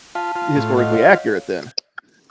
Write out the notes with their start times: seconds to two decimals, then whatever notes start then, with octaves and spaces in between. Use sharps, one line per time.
0.15 F4 F5 A5
0.36 F4
0.56 A2
0.77 F4 D#5 F#5
0.92 C#5 F5